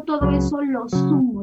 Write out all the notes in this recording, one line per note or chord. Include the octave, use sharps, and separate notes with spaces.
C#2 C#3 F#3
C#3 F#3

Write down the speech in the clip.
todo eso lo sumo